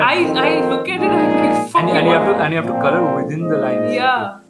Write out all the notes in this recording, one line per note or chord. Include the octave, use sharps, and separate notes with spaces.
F2 D#3 C4
A#2 F3 G#3 D#4 G#4
C2 A#2 G#3
A#2 F3 C4
A#2 G#3 D#4 C5 D#5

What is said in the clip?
I I look at it, I'm like, fuck. and, and you have to and you have to color within the lines. Yeah.